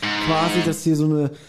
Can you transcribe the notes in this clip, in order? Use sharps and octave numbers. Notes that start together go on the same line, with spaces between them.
G#2